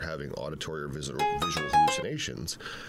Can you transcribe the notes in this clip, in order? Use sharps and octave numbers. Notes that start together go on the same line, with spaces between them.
G#4
D#6
C#5
G#5
C5